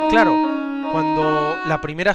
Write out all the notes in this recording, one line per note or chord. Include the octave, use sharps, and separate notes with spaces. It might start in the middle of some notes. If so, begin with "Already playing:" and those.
Already playing: D#4
C#4
D#4
F#4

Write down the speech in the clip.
claro, cuando la primera